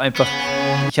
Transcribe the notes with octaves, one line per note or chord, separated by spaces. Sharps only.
C#3 B3 C#5 G#5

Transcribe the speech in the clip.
einfach, ich